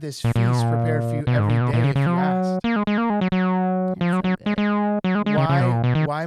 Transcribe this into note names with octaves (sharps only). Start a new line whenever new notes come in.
A#2
A#2
B2
A#2
B2
G#2
A#2
B2
A#2
C#3
C#3
F3
F#3
A#3
G#3
G#3
A#3
G#3
F#3
F#3
F3
F#3
F#3
G#3
G#3
F#3
G#3
G#3
C#3
C#3
B2
A#2
B2
D#3